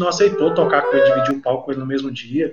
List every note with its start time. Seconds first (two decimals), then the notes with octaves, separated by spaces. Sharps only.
0.18 A4
0.31 G4
0.40 B4
0.46 A4
0.59 G4
0.82 B4
0.92 C#5
1.10 E5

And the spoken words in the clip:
não aceitou tocar com ele, dividir o palco com ele no mesmo dia.